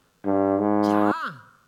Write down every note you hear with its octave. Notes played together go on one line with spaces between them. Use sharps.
G2
G#2